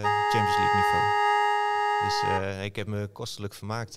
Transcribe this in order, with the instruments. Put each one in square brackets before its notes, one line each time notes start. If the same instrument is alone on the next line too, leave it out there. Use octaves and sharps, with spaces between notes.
[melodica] G#4 A#5